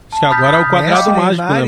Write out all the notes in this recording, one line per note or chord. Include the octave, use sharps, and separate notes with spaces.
A5
B5 D#6 F6 G6 A6 B6
D#5 F5 G5 D6